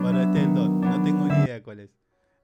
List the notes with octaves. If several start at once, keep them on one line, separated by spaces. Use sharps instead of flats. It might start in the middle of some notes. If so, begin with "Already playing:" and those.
Already playing: F#3 B3 D4
E5
D#3
F#3 B3 D4
D3 E5